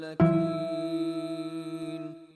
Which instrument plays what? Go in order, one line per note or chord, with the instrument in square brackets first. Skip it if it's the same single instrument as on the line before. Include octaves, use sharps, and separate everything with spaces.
[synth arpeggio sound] E3 F#3 F4 [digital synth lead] E4